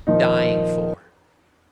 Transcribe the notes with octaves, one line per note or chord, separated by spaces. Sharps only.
A#2 D#3 F3 D#4